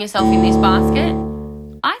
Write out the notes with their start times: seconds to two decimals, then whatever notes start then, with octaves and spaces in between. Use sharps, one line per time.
0.19 D2 A2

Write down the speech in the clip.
yourself in this basket, I